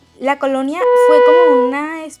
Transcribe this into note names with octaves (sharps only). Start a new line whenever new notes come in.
B4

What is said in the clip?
La colonia fue como una,